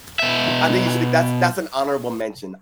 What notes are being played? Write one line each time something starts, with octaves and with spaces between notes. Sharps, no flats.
B2 E5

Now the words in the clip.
I think you should think that's that's an honorable mention.